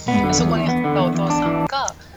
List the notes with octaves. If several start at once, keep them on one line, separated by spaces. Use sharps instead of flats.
B3
D3
E2
E2
B3
D3
E2
E2
D4
E3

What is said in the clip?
うんでそこに入ったお父さんが